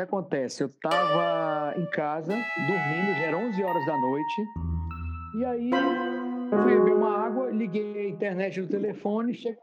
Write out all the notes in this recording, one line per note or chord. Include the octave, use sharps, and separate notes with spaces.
D5
E5 G#5
F#5
A5
A#5
E2
E6
B3 F4 C5 B5
G#3 F#4